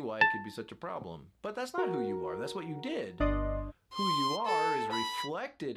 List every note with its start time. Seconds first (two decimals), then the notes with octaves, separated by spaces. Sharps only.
0.21 A5
1.78 F#4 A#4
3.20 G1 D4 D#5 C6
3.94 C6
4.46 A4
4.92 B5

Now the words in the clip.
why it could be such a problem. But that's not who you are. That's what you did. Who you are is reflected